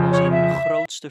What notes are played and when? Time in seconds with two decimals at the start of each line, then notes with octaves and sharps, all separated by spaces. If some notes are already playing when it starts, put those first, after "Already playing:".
Already playing: F2 C#3 F3
0.10 C#5
0.32 E5